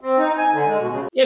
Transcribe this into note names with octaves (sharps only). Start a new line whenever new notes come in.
C4
D#4
G#5
D3
G#3
B2
C#3